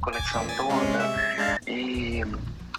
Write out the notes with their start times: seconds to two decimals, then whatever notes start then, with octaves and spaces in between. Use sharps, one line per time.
0.13 G#5 D6
0.33 A1 A#2 B6
0.49 G#5 A6
0.69 C3 G#3 C#4
1.00 E5
1.38 G#3 D4 F5